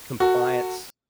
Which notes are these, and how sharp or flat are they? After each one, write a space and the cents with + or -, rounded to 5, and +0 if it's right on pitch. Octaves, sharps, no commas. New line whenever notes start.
F#4 +0 A4 +45